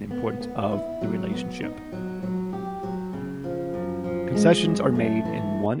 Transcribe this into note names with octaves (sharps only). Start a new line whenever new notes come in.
B3
B3
E4
F#3
B3
D#4
F#3
F#3
G4
F#3
C#3
F3
F#2
F3
G#3
F#2
A3
E3